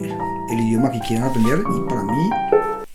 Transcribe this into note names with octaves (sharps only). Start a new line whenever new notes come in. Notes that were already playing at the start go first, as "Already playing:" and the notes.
Already playing: A2 E3 G3
A5
A#5
A5
F5
G5
A#5
D6
C#3 E3 G3 C#6
A#5
A#5
G5
A4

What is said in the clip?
el, idioma que quieran aprender, y para mí